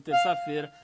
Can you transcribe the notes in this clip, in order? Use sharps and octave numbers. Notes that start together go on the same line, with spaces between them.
F5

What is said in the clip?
terça-feira,